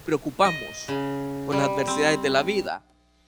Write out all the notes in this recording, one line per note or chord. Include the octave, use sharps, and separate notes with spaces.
D#5
C#3
G3
C4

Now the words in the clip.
preocupamos por las adversidades de la vida.